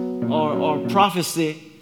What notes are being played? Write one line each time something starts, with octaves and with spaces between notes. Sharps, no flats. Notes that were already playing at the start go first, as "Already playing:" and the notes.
Already playing: F#3 B3
A#2
F#3 C#4
A#2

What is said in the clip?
or, or prophecy,